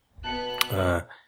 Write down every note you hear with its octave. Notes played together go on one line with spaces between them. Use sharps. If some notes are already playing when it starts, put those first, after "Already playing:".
B2 B3 A5 F#6 C#7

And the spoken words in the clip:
äh,